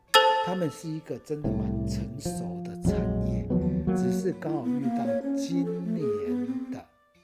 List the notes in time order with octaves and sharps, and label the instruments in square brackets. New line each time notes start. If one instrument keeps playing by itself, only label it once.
[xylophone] A4 C5 A5 E6 A6
[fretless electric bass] C2 A2
F3
A#1 F2 F#3 G#3
D#2 F3 F#3 B3
F#3 A#3
[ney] E4
B3
A#3
C#5
C#4
C#4
A4
A3
G#4
B3
C4